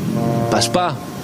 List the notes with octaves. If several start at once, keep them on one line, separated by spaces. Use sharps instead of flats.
A#2